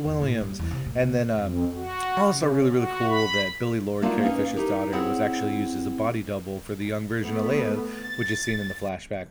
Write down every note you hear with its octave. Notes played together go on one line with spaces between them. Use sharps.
E2
A2
G3
E2
C3
A#2
C3
F2
F#4
C#3
F#4
B5
A3 A#3 D4 D#4 F4 F#4
A#3 C#4 D#4 B4 D#5
D#4 E4 G4 A#4
C4 E4 G#4 C#5 F#5
A3 B3
A6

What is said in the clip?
Williams, and then. Uh, also, really, really cool that Billie Lourd, Carrie Fisher's daughter, was actually used as a body double for the young version of Leia, which is seen in the flashback,